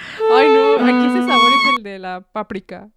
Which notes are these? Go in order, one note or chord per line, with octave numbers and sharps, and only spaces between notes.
A4
B3
C#6